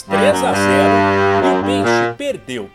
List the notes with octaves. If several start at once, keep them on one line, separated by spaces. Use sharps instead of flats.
G2
F#2
G2
F#2
G2
A#2